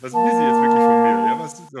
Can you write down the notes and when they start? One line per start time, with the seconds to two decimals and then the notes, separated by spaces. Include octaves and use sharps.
0.14 A#3 A5